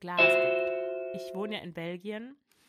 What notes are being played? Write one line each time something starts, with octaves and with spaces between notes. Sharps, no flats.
F4 F#4 C5 E5